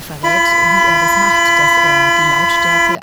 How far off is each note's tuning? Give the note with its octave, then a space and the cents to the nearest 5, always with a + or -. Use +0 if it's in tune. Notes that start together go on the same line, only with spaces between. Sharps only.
F4 -40 B5 +15